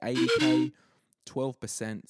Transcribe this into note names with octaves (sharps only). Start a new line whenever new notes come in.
E4
A#4
D#4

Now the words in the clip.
80k. 12%